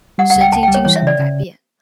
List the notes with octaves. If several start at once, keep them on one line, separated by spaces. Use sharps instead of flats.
G3 F#5
F#5
C#2
G5
C#2 A5
G5
G3
C#5
E3 C#5
E5
C#3 D5
C#3